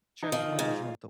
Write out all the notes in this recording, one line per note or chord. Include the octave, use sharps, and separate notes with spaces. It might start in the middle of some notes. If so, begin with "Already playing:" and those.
D#4
D#3 F3 F4
G#2